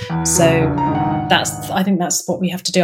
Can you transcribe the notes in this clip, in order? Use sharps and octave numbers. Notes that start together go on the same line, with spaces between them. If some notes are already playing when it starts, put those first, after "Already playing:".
Already playing: B4
E2
C#3 F#3
A#1
A#5
G#2 D#3
F#5
F#5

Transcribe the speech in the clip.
So that's I think that's what we have to do.